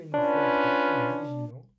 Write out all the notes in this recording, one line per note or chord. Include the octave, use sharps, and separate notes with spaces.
C#4 D4 F4 B4